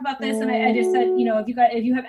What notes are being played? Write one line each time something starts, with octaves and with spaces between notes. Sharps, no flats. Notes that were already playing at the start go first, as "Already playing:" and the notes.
A3
F#4